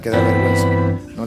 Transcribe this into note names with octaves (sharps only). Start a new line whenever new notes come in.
G2 E3 B3 C4 B5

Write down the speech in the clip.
que da vergüenza. No